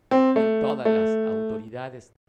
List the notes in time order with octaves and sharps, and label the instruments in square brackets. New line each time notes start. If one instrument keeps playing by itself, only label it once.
[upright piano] C4
A3
A3